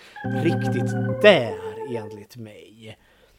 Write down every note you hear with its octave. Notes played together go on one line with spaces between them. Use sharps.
G#5
A#2 G3 C4 G5
F#5
C5
A#4
A#4
A4